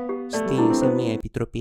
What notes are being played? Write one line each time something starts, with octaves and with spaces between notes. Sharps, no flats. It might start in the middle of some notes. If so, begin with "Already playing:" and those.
Already playing: B3 F5
G4
A3 D5
G3
D4 E4
C4
B3 C5